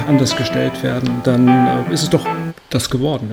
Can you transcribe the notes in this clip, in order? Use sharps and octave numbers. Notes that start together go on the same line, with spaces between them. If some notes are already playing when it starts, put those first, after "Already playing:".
Already playing: D3
F3 D4
F2 E4
F2
C3
F3
F2
F2
C3 G4
F3
F2
F2
E3 A4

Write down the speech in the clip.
anders gestellt werden. Dann ist es doch das geworden.